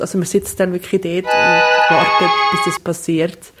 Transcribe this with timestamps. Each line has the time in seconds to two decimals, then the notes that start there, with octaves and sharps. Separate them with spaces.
1.25 B4 D#5 G#5 A5 F#6
1.90 G#4 C#6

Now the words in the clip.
Also man sitzt dann wirklich dort und wartet, bis es passiert.